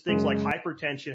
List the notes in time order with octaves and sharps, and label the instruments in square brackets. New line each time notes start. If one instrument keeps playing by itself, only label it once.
[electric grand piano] F#2 C#3 G#3